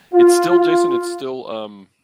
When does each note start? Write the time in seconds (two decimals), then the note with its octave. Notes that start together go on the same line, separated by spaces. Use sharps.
0.14 F4
0.59 F4